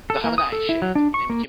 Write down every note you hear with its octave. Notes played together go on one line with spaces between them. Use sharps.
A4
A#3
D#6
A4
E4
F#3
D4
C#6
A#3